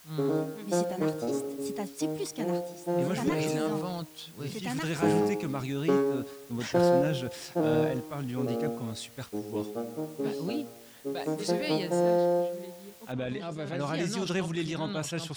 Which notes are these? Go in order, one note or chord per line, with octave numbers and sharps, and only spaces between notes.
C#3
D#3
F3
D#3
A#2
C#3
C#3
D#3
D#3
F3
F3
C#3
D#3
G#2
C#3
F3
F3
D#3
C#3
A#2
G#2
G#2
A#2
D#3
C#3
A#2
C#3
D#3
F3
D#3
F3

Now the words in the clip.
hum. Mais c'est un artiste. C'est plus qu'un artiste. C'est moi, je il artisan. invente. oui. Je voudrais rajouter que Marguerite, euh, dans votre personnage, euh, elle parle du handicap comme un super pouvoir. Bah oui. Bah, C'est vous le savez, il y a. passage que je voulais lire. Oh, Ah bah, allez- Ah bah, alors allez-y, Audrey, vous voulez lire un passage sur